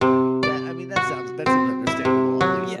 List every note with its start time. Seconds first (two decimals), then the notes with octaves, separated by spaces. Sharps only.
0.01 C3
0.43 D5
0.96 F#4
1.46 C4
1.87 E4
2.05 C3
2.41 F#3